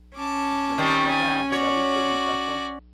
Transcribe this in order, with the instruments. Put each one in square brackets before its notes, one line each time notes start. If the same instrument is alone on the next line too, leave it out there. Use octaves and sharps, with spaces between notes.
[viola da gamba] C#4 [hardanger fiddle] A5 D6
[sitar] D#3 G3 C4
[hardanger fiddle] G#5
[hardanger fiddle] F#4 D5 [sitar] C#5